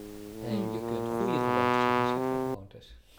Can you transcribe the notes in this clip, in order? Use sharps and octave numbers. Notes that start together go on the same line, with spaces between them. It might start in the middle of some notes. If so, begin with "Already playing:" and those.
Already playing: G#2
A2
A#2
B2
C3